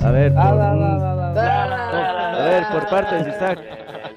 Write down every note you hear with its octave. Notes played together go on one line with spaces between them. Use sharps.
F#2 C#3